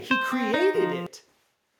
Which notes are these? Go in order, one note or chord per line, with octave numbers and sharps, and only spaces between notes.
C5
C4
D#4
F3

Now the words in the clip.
He created it.